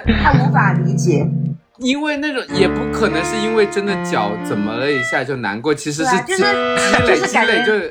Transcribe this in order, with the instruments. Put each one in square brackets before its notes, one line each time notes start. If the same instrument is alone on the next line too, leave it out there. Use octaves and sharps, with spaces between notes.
[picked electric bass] D1
C#3 E3 F3 A#3
[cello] D2 D3
D#4 F4
F3
D4
E5
[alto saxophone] B3 [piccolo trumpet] E5
[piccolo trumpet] G6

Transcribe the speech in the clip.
他无法理解，因为那种也不可能是因为真的脚怎么了一下就难过，其实积、 啊就是积累积就是感觉累就